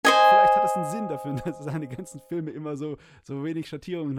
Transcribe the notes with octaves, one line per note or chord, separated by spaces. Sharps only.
C5 D#5 G#5